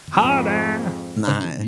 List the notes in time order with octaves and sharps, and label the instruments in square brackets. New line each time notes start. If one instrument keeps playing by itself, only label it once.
[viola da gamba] F2 G#2